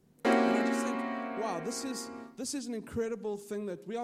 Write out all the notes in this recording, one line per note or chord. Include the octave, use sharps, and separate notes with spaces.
A#3 C4 C#4 E4 F#4 G4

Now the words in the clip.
And I just think, wow, this is, this is an incredible thing that we are